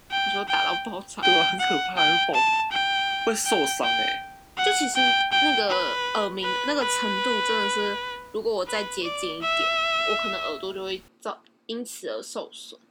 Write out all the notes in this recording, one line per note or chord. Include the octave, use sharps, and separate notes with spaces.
G5
G5
G5
F#5
G5
A5
G5
G5
G5
F#5
G5
G5
B4
B4
B4
B4
D5
E5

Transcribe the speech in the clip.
你说打到爆炸，对啊，很可怕，会爆，会受伤哎、就其实那个耳鸣那个程度真的是，如果我再接近一点，我可能耳朵就会造因此而受损。